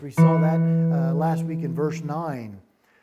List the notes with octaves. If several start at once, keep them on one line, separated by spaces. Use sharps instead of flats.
E3 C#7